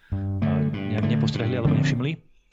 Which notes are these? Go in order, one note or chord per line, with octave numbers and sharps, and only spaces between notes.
G2
D3 A3
G2
D3 A3
G2
D3 F3 C4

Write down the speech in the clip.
e, nejak nepostrehli alebo nevšimli,